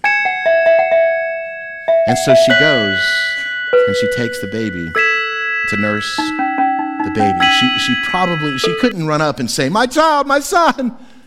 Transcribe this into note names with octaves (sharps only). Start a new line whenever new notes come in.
G#5 G#6 C#7 E7
F#5
E5
E5
F#5
E5
E5
F#5
E5
C#5 F#6 B6 F#7
B4
A4 E6 G#6 B6 E7
D#4
C#4
C#4
D#4
D#4
C#4
C#4 E6 G#6 B6 D#7 F#7
A4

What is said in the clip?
And so she goes and she takes the baby to nurse the baby. She, she probably, she couldn't run up and say, My child, my son.